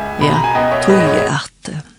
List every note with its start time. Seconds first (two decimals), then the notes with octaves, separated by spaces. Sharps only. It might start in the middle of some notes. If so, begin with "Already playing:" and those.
Already playing: C#2 E5 G#5
0.20 B2 B5
0.34 A#5
0.44 G#5
0.55 B3 D#5 G5
0.71 C#5 E5
0.89 G#2 B4 D#5
1.00 D#5
1.07 C#5